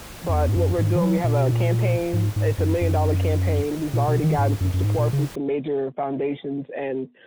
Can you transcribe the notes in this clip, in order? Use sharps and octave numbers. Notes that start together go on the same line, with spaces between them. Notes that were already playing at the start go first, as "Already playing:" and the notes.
F#2
E2
G#2
F#2
G#2
E3
F#3
A#2
B2
A#2
G#2
G#2
F#2
F#2
A#2
B2
D#3
G#2
F#2
F#2
G#2
A#2
C#3